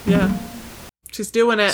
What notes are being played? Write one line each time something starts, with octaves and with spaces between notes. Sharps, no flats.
F3
B3
G#3
A#3